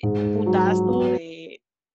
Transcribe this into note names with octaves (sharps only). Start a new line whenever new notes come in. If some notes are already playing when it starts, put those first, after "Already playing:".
G#2
F#3
B3